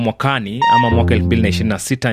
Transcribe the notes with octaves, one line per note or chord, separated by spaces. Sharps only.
A#5
F2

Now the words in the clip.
mwakani ama mwaka elfu mbili na ishirini na sita